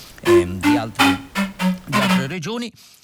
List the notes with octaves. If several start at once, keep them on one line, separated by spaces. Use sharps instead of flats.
F4
D4
C#4
G3
F#3
G#3
G3
F#3